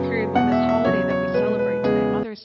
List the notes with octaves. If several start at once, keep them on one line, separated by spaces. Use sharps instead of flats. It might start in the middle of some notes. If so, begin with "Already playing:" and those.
Already playing: F#2 C#3 F#3 B3
E2 B2 G#3 F#5
E5
E5
E2 C#3 F#3 C#5
C#5
B2 G#3 B3 B4
B4
E2 C#3 G#3 B3 G#4